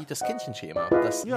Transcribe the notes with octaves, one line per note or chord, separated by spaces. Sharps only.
C5 D#5 F#5
D5
E4 F4 G#4 B4 D#5 F5